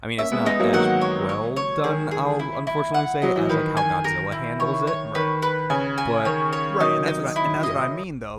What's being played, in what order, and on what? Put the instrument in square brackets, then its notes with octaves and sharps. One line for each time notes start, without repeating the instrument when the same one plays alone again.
[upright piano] A#3 C#4 [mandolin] E5
[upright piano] G#3 B3
[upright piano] G#3 B3 [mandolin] D#4
[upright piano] F#3 A#3
[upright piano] D#3 F#3 [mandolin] F#5
[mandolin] C#5
C#5
C#5
[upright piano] D#3 [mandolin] G#4
[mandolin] G#4
E4
E4
F#5
[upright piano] F#3 [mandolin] D#5
[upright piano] E3
[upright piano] D#3 [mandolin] B4
[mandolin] G#5
A#4
E4
[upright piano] D#3 [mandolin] C#5
[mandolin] C#5
[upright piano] D#3 [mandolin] B4
[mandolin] B4
[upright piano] C#3 [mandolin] G#5
[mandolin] G#5
[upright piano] D#3 [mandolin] C#5
[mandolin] C#5
[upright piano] D#3 F#3 [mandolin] D#4
[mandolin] D#4
E4
D#5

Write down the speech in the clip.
i mean it's not as well done i'll unfortunately say as like how godzilla handles it Right. but Right, and that's And what I, and that's what. I mean though.